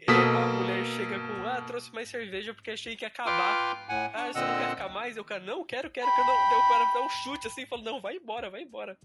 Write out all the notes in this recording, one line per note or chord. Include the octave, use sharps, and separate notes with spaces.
B2 A#3 A4 D#6 B6
F4 B4 G5 C6 D6 F6
A2 F#5 G#5
D4 C#6
A#2 D3 C4 D#5 F#5 E6
G5 B5